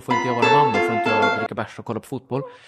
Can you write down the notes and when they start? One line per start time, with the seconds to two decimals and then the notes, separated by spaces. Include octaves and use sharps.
0.10 F4 B5
0.42 A4 C#5
0.74 F4 F5
1.06 A4 C#5 F5
1.22 F5